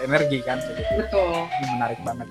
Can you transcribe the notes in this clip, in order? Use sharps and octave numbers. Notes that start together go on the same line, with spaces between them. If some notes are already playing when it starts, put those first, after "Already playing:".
D5
D#5
D#5
E5
F5
G5
F#5
G#5
G5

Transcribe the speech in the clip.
energi kan kayak gitu. Betul. Ini menarik banget